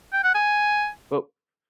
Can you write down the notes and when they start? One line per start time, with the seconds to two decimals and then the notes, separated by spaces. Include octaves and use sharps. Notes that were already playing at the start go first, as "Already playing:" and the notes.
0.13 G5
0.24 F#5
0.35 G#5